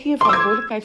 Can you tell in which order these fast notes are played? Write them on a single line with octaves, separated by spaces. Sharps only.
C6 D6 E6 G#6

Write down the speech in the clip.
hier verantwoordelijkheid